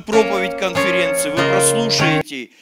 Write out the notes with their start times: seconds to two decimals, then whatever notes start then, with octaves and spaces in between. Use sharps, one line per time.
0.13 A#3 C#4 A#4 C#5
0.75 F3 C#4 F4 C#5
1.37 C#3 A#3 F4 A#4 D#5
1.99 D#3 C#4 A#4 C#5